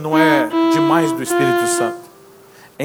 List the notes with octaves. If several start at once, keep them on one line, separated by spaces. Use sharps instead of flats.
D#4
E4
F4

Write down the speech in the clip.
não é de mais do Espírito Santo, é